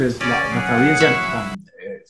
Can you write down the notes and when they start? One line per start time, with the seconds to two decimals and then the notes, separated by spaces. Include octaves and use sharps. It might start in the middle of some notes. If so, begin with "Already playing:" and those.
0.21 C#3 C#4 D5
0.52 F#3 G#4 F#5
1.00 E4 F#4 E5 F5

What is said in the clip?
es nuestra audiencia eh,